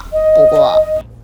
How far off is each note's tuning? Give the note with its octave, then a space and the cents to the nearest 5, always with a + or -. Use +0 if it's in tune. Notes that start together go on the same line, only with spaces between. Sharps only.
D#5 +5